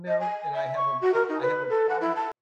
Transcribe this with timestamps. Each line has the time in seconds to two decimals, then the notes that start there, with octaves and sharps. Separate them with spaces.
0.08 D#5
0.20 G#5
0.55 E5
0.76 C#6
1.01 F#4
1.14 A#4
1.29 D#4
1.41 B4
1.70 A4
1.89 F#5
2.01 E4
2.16 A5